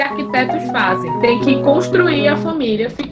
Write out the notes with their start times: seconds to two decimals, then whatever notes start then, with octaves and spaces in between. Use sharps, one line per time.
0.10 G#3 C#6
0.29 B5
0.36 B2
0.49 F5
0.63 B3
0.69 F#5
0.88 B2 C#6
1.08 A#5
1.14 G#3
1.21 A#5
1.27 B5
1.40 B2
1.46 C#5
1.65 B3 D#5
1.92 B2
2.18 G#3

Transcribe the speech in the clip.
arquitetos fazem. Tem que construir a família.